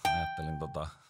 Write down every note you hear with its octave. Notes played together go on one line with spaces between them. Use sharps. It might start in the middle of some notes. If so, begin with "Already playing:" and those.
G5